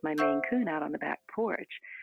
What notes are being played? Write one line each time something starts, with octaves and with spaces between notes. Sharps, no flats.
C5 E5 F#5 C#6 E6 G6